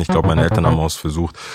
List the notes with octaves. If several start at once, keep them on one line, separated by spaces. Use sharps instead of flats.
F#3
G2
B2
A2
B2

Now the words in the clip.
Ich glaube, meine Eltern haben auch versucht,